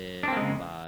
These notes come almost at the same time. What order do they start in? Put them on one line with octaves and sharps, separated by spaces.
D4 C4 A#3 G#3 C#3